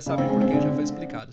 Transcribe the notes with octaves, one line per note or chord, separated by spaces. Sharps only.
C#3
C4
G#3
C4
D3